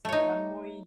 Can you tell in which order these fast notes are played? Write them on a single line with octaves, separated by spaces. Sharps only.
A3 C#5 D#4